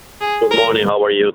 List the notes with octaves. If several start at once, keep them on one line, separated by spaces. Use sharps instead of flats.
G#4
A#4